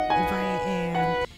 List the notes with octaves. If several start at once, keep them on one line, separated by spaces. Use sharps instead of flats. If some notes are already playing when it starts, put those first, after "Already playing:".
Already playing: D#5 F#5
B4 G#5
B4 F#5